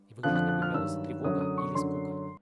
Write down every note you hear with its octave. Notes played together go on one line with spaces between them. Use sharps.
F2 D3 F3 F#6
F#6
F#6
F6
G2 D#3 F#3 E6
F#2 D3 F#3 D#6
D#6
C#6
F#2 D3 F#3 C6